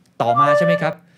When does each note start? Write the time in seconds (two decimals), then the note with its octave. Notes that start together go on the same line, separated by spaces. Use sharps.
0.25 F5
0.35 D6
0.45 D5